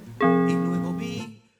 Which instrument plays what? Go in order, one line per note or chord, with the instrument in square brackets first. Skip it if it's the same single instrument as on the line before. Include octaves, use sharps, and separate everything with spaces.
[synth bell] F3 C4 G#4